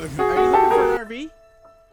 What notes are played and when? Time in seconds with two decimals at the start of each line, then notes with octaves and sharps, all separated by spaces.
0.19 F#4 G#4
0.36 F#4 G#4
0.53 G4 A4
0.71 G#4 A#4